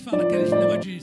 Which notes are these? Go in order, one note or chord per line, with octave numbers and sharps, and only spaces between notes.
F3 D5
C5
A2
D5
A3